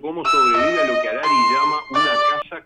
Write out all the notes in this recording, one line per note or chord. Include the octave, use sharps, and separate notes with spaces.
E6
D#5
C6
D5